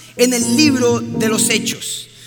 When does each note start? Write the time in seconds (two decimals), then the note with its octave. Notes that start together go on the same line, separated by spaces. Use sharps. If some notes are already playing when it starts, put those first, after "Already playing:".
0.17 F#3 B3
0.41 A#2 A#3
0.66 A2
0.90 A2
1.14 C#3 A#3
1.38 G3